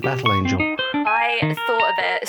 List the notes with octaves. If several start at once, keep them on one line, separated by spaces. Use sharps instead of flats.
G4
C#6
C4
D#4
C5
D4
G#5
D#3
A#4
A#5
A#4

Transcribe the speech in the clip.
Battle Angel. I thought of it